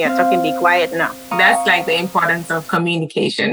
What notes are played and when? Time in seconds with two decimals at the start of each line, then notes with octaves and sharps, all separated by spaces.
0.05 C4 C5 F5
1.31 F5 A#5 C#6 D#6 F6